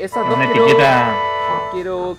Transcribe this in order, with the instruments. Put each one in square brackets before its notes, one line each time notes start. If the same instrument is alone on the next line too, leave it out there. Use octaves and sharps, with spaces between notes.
[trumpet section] A4 B4 D5 E5 B5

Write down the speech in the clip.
esas dos Una quiero, etiqueta quiero,